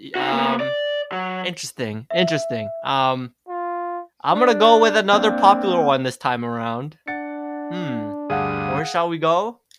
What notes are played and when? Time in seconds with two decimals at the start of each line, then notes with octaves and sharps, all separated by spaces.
0.15 D#4 F#4
0.32 A#3 B3
0.60 D5
1.12 F#3
2.10 E5
3.49 F4
4.31 D4
5.13 A#3 C4 D4
7.08 D4 F#5 A6 C#7
8.30 D2 G2 G#4 F5 F#5 D#6